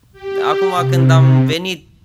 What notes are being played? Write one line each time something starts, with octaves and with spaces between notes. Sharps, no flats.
G4
C3